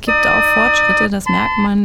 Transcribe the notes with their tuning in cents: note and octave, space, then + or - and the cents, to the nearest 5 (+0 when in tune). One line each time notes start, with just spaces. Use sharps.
D#4 -15 D5 +35 D#6 +25
A5 +0 C6 -40